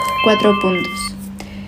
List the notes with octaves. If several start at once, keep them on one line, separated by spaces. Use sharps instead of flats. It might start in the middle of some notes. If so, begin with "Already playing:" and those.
Already playing: C6
C7 E7 G7
D6
C7 E7 G7